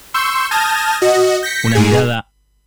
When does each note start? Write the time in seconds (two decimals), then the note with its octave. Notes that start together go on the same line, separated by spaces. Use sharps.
0.14 C6 C#6 E6 G6
0.51 A5 D#6 F6 G6 G#6 A#6
1.02 F#4 D#5
1.43 G6 A#6 B6 C#7
1.75 G#2 G#4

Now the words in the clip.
una mirada